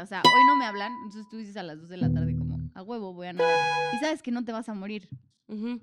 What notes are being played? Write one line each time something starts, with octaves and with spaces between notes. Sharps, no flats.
B5
D#2 A#2 D#3 B3
B4 G#5